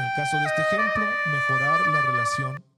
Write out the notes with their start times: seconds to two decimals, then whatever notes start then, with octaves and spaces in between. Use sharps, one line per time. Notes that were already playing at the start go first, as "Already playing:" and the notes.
Already playing: G5
0.46 D#5
0.78 D5
0.87 D#5
0.96 D5